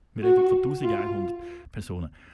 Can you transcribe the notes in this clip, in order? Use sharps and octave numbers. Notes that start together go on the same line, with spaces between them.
F#4
F4